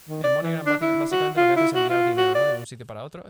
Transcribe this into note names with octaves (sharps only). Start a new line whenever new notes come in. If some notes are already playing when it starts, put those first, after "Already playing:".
D#3
D5
E3
D4
E4
F#4
F4
E4
F#4
F4
F#4
D5